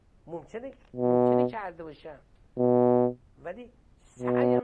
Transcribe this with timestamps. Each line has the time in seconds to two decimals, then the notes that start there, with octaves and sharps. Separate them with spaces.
0.96 B2
2.58 B2
4.19 B2